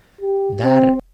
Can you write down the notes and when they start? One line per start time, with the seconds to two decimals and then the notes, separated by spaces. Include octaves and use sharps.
0.21 G4
0.64 C4